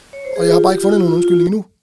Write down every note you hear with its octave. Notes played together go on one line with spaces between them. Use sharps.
C#5
C5
G#4
F4
G4
G4
F4
E4
F4
F4
F4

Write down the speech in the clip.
Og jeg har bare ikke fundet nogen undskyldning endnu,